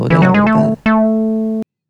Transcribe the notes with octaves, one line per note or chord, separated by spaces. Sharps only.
E3
F#3
G#3
A3
A3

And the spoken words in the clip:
hora de la verdad?